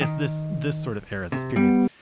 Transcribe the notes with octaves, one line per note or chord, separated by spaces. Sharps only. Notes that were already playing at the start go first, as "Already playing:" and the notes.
D#3
C3
G3 B3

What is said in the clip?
It's this this sort of era, this period,